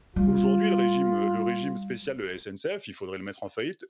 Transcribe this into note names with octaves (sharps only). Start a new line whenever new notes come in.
G3 F4